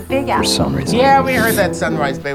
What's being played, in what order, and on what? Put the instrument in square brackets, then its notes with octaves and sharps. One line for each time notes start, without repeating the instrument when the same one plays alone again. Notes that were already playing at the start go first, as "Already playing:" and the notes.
Already playing: [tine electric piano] E2
[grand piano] A#2
G3 C4 E4 A4
[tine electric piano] E2 [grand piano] A#2
[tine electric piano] F2
[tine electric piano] E2 [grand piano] G3 C4 E4 A4
[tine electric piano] F2 [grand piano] A#2
[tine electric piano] A#2 [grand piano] G3 C4 E4 A4
[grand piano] F2 [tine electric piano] E3
[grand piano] E3 A3 C4 G4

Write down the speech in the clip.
big for some reason. Yeah, we heard that Sunrise Bay